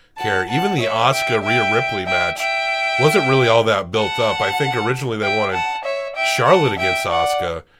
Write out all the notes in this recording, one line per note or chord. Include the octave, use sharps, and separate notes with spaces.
F#5 A5
F#5 A5
C#5 E5
E5 G5
E5 G5
E5 G5
E5 G5
F#5 A5
E5 G5
F#5 A5
C#5 E5
E5 G5
F#5 A5
E5 G5
D5 F#5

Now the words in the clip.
care. Even the Asuka Rhea Ripley match wasn't really all that built up. I think originally they wanted Charlotte against Asuka,